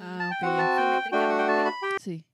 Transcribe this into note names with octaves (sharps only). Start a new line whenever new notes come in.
A5
G5
C4 F#4 F#5
A5
G5
A3 D4 F#4 G5
F#5
G5
A5
B5
G4 G5